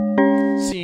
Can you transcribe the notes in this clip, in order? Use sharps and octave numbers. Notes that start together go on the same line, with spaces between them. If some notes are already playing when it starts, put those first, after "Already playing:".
Already playing: G#3 C#5
C#4 C#5